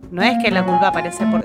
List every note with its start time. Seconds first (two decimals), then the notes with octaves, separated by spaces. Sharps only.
0.20 A#3
0.51 F#3
0.68 G#5
0.93 F4
1.20 A3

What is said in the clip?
No es que la culpa aparece por.